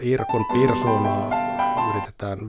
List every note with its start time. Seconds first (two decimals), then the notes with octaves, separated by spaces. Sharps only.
0.19 G5
0.29 A5
0.39 B5
0.49 B2 G3 B3 A5 C6
0.68 A5 C6
0.82 C6
0.87 G5 B5
1.04 E5 G5
1.31 F5 A5
1.59 G5 B5
1.77 A5 C6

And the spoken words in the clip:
Erkon persoonaa yritetään